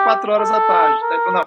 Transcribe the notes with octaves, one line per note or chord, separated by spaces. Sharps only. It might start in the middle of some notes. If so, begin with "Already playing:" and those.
Already playing: G4
A4
A#4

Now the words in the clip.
quatro horas da tarde. Daí falou, não,